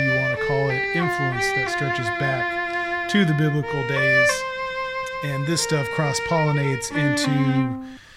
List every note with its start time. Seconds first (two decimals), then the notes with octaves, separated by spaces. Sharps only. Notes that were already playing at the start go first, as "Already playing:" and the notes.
Already playing: D5
0.37 A4
0.69 G4
1.02 F4
1.35 G4
1.67 F4
3.65 A#4
3.97 D5
4.29 C5
5.60 A#4
6.91 D4
7.24 C4